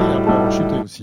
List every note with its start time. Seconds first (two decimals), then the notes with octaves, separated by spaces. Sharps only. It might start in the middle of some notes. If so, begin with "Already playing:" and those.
Already playing: A2 G3 D#4 F#4 A4
0.27 A2 G3 D#4 F#4 A4